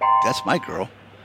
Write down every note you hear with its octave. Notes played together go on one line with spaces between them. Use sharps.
D#5 F#5 G5 A#5 C6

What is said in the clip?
that's my girl.